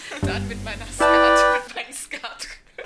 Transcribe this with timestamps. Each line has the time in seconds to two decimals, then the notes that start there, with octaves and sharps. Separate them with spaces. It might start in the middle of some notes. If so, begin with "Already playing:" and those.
0.23 F#1 G2 B3
1.00 E4 B4 D5 G5 A5